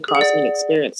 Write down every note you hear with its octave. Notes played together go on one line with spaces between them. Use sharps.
G#4
F#5
D5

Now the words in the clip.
caused me to experience